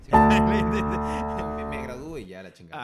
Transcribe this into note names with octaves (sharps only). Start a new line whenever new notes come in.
D2 A5